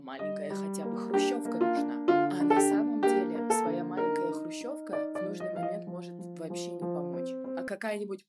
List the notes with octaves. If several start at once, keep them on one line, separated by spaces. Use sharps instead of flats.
G3 D#5
G3
A#3
D4 G4
A#3
F4
D4
D3 F4
D4
A4
G4
D4
A#3 G4
A#3
A4
D3
D#4 A#4
D#4
D#4
D#4 D5
D5
F3
D#5
F3 F5
D#5
F3
F3
F3
F3
C4
C4